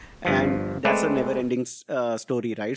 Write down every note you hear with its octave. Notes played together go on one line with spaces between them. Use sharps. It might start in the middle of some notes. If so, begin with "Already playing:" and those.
G1 G2 F3
G#3 A3 C4 B4 D5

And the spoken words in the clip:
and that's a never ending uh, story right?